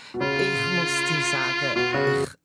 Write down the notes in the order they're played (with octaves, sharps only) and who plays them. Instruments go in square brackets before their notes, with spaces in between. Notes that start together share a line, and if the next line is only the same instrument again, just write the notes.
[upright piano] B2
[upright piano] C#3 [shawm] F4
[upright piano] B2 [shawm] F4
[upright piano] C#3 [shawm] F#4